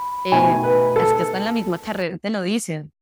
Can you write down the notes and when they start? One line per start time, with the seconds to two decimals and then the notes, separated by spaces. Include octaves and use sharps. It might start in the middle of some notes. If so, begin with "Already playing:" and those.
Already playing: B5
0.32 B2 A3 D#4 G#5
0.63 B4
0.96 A4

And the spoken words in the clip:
Eh, es que hasta en la misma carrera te lo dicen.